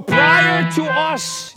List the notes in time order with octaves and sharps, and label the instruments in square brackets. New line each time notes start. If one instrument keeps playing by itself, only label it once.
[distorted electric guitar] E3 [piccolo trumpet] B4
[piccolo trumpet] C5